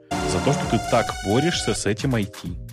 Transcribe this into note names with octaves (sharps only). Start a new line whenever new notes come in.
F2 D3 F#3 F5
F#5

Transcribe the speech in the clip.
за то, что ты так борешься с этим IT.